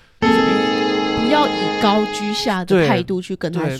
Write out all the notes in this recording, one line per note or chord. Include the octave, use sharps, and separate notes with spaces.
G#2 D#3 A#3 C4 G#4 A4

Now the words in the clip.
就是哎。诶不要以高居下的态度去跟他说话。